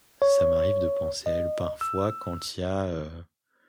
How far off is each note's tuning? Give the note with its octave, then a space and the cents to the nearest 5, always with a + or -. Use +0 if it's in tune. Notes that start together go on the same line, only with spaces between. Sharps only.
C#5 +10
D#5 -20
E6 +10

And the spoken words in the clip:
Ça m'arrive de penser à elle parfois quand il y a euh,